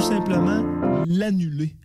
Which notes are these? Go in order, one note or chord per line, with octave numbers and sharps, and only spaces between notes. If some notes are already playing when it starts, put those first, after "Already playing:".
Already playing: F3 A3 D#4 A4
F2 D3 F3
C3 G3 C4 F4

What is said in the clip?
simplement l'annuler.